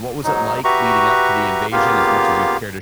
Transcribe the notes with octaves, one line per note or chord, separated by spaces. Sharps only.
G#2 F#3 D#4
F#4 G4 B4 E5 A#5 C#6
C#3 A#3 B3 F4 G4 F5